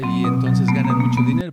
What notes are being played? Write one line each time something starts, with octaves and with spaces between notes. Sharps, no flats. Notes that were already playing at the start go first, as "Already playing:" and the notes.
F#3 C4
B2
F#3
A3 B3
A#3
B2
A#3
A3
B3